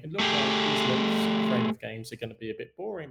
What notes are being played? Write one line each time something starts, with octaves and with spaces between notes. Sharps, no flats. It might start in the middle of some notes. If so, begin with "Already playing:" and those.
A3 G4 G#4